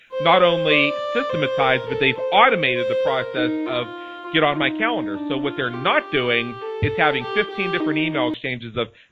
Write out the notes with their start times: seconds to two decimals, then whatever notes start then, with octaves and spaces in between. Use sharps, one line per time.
0.12 C5
0.40 C5
0.70 D5
1.29 C5
1.59 A#4
1.89 A4
2.17 C5
2.77 C5
3.07 A#4
3.36 D#4
3.66 F4
4.26 F4
4.55 D#4
5.14 D4
5.44 F4
5.73 G4
6.62 A4
7.21 G4
7.50 G4
7.80 D#4